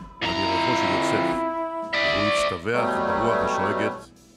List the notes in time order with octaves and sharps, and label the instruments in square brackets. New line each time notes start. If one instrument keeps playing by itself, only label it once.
[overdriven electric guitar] F2 A#5 [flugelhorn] E4
[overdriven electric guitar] D5 E5
[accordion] B2 F#3 G3 A3